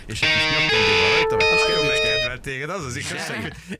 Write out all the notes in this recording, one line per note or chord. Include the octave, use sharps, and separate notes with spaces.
D#3 D#4
G#4 A4 B4
D#5